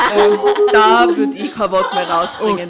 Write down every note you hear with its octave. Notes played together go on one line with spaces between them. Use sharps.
G#4
G#4
G#4
G#4
F#4
F4
C#4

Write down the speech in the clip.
Da würde ich kein Wort mehr rausbringen.